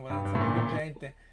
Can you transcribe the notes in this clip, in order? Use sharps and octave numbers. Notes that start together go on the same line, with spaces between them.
G2
G2
A2
A#2
A#2